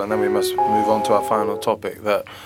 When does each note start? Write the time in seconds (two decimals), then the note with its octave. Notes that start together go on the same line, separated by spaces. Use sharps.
0.10 F#4
0.58 C3 G#5
1.31 A2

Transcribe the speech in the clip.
And then we must move on to our final topic that